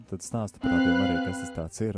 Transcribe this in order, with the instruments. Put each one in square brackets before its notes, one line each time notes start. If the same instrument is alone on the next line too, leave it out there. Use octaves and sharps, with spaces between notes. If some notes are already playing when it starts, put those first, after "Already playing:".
[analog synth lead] C4 [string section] B4 F5 F#6